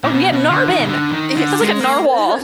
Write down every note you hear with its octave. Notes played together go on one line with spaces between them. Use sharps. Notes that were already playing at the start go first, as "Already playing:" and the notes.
A#2
B2
B2
D3
D#3
B2
D3
D#3
D3
G#3
A#3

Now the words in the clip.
Oh yeah, Narbin. Sounds like a narwhal.